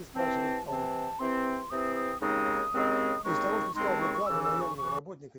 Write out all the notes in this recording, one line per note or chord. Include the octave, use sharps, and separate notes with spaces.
C3 E3 C4 A5
C3 E3 C4 A5
C3 E3 C4 C6
C3 E3 C4 D#6
D#6
D#2 C#3 G#3 C4 D#4 D#6
D#2 C#3 G#3 C4 D#4
D#2 C#3 G#3 C4 D#4 C#6
D#2 C#3 G#3 C4 D#4 C6
A5
C#6
C#6
D#2 C#3 E3 E6
E6
C#6
C#3 E3 C#6